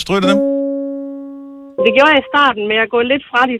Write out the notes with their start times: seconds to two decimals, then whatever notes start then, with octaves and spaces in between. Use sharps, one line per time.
0.23 C#4
1.78 C5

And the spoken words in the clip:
Stryger du dem? Det gjorde jeg i starten, men jeg går lidt fra det.